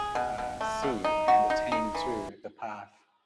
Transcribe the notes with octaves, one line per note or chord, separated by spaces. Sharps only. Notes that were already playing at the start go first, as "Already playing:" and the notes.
Already playing: G#4
B2
B2
A3
B2
D#4
F#4
D#4
D#4
E3